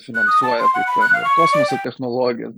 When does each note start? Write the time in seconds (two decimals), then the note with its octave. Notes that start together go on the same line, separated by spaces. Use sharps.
0.15 F#6
0.27 D#6
0.43 A5
0.59 C6
0.74 F#5
0.87 B5
1.01 F#6
1.13 F5
1.24 C#6
1.37 C#6
1.52 D5
1.68 G5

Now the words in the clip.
finansuoja, tai ten ir kosmoso technologijas,